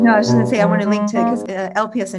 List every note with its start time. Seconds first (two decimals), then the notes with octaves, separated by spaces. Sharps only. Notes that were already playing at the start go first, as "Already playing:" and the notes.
Already playing: G2
0.27 B2
0.57 F3
0.85 G#3
1.15 G#2 A#3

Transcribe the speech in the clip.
No, I was just going to say I want to link to because uh, LPS